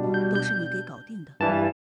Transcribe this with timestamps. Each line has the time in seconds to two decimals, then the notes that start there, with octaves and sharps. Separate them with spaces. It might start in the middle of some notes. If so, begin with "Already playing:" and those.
Already playing: B2 G3 D4
0.14 G6
0.35 G6
1.40 G2 E3 G3 A5